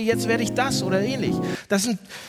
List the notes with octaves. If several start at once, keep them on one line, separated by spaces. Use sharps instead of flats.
A#2 G#3 C4 F4
D#4
C#3 G#3 C4
F3 A#3 C#4 D#4 F#4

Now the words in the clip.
jetzt werde ich das oder ähnlich. Das sind